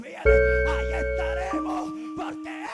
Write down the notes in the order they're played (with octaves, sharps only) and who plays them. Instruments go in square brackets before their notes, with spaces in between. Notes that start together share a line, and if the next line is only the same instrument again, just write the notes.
[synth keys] B1 A4 C#5 F6 G6 C#7
D#4 D6